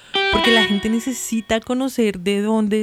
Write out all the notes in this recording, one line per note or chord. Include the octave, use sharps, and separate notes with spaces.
G4
E4
F#4